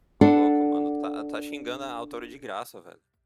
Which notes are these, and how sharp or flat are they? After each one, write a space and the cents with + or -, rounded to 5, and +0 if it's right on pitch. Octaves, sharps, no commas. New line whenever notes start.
D4 +0 A4 +0 F#5 +0